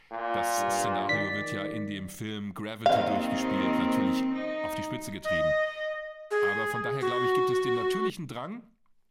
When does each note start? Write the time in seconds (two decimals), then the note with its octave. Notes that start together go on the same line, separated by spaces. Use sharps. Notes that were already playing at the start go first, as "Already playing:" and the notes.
0.12 A#2
0.58 G2
1.09 D#3 D5 B6
2.86 D#2 D#3 C4 F5
4.35 D#4
5.25 D#5
6.31 G#4
7.01 F#4